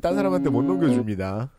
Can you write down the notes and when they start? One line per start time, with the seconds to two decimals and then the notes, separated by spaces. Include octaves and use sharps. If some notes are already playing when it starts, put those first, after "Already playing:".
0.11 C#3
0.88 B2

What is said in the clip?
딴 사람한테 못 넘겨 줍니다.